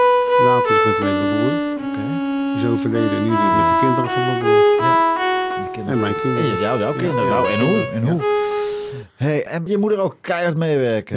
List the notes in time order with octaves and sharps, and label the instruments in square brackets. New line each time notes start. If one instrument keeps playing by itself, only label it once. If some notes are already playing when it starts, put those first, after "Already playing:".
Already playing: [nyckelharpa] B4
B4
A4
D4
C#4
D4
E4
F#4
G#4
E4
F#4
A4
B4
C#5
G#4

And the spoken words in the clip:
Later is met alleen mijn broer. Oké. Die is overleden en nu dus Oh, met de kinderen van mijn broer. Ja. Met de kinderen En mijn van- kinderen. En jou, jouw Ja, kinderen. ja, nou, en hoe? En ja. hoe? Hey, en je moeder ook keihard meewerken.